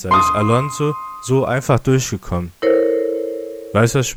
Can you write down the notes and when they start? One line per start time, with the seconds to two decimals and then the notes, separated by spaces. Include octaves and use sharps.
0.11 C6 D#6
2.62 E4 A4 A#4 C5 C#5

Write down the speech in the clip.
sage ich, Alonso so einfach durchgekommen. Weißt du, was ich